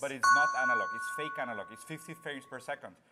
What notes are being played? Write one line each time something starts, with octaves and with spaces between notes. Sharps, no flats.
C#6 F#6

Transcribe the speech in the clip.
but it's not analog. It's fake analog. It's 50 frames per second.